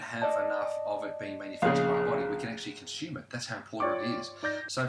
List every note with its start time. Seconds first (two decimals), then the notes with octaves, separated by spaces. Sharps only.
0.22 D5 D#5 A5
1.62 A#1 C#3 G#4 F5
3.80 F4 C#5 D5 G5 C#6 D6
4.43 D#4 D5 G6 A#6